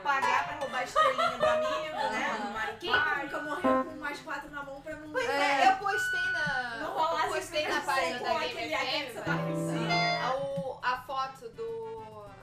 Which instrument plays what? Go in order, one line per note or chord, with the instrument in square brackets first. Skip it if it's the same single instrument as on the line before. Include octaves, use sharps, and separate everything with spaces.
[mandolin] A#4 C#5 A5 B5
F4
D5
[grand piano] D#5
F#6
C4
[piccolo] F#6
[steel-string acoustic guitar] E3 [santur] G3 C4 C6
[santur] A3 D5 [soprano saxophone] F5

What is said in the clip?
pagar pra roubar a estrelinha do amigo, né? No Mario Quem Party. nunca morreu com mais quatro na mão pra não. Pois É. é, eu postei na. Não eu postei na esse página com da aquele Game aquele que FM, você tá né? a, o- a foto do.